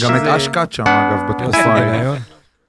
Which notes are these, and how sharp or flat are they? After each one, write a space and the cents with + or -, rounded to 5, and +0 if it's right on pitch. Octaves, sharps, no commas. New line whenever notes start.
A#3 +0 E5 +0
B3 +0 D4 -40 F#5 +0
E4 +0 G#5 +0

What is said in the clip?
גם את שזה... אשקת שם אגב, בתקופה ההיא.